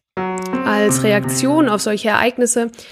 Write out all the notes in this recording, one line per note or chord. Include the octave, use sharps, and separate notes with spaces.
F#3
C4
C3
C3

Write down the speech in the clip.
Als Reaktion auf solche Ereignisse